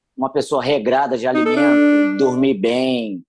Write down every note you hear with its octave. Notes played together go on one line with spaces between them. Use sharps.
D#4
A4
D4